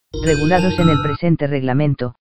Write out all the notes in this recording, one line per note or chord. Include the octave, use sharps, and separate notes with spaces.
G1 C2 D#4 F4 A#4
G6 D#7 F#7
F#2 G#5 A5 F7
G#1 G2 C#3 F3 D4 B4 E6 F6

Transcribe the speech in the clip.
regulados en el presente reglamento,